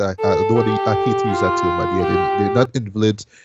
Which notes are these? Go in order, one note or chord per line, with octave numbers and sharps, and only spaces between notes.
A4
G4
F4
G4